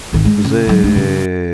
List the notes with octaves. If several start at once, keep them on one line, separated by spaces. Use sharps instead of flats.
G#1 D#3
G#3
C#3
D3 F#3
G#3 D4
C#3 F3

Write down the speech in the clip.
זה